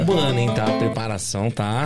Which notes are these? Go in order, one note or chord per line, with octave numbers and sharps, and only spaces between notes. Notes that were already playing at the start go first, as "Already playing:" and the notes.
Already playing: A3
G3
G3
A3
A3 C4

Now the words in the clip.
bombando, hein? Tá? A preparação tá.